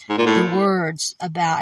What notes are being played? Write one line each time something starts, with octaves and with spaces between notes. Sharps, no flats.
G#2
A#2
A2